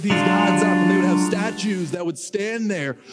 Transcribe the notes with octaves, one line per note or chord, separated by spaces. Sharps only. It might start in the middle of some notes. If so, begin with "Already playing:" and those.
F#3 G#3 D4 F4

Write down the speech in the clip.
these gods up and they would have statues that would stand there,